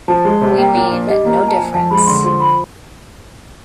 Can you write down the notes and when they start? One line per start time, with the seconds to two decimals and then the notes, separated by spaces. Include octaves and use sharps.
0.08 F3 A5
0.25 G#3
0.41 C3
0.57 A#3 G5
0.75 A#2
0.92 D4
1.07 G3 D#5
1.25 A#3
1.40 A#2
1.48 A5
1.57 F3 G#5
1.74 F2 A5
1.91 G#3 B5
2.07 D3 C6
2.24 F3 C6
2.40 B5